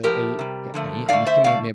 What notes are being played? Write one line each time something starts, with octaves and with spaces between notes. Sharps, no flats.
A2 F3 A3 G4 A#4
C3 G3
D3 F3 A3
D3 A3 D5 F5
C5 E5
D3 A3 D5 F5